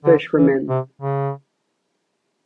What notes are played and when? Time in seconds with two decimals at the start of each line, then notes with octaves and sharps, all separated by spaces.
0.05 D3
0.37 E3
0.69 C3
1.01 C#3